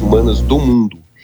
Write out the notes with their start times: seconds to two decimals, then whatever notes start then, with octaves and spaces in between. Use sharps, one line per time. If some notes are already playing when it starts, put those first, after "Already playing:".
Already playing: B1 A#2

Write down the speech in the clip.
humanas do mundo.